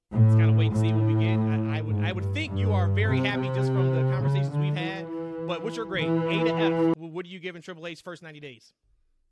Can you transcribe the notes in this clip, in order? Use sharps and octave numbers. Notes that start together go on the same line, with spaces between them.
A2
A2
G#2
G2
G2
C3
C3
C#3
D3
E3
E3